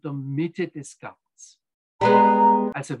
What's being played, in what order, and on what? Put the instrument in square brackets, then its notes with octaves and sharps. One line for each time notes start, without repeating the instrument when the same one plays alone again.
[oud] G3 G#3 B3 [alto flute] A#5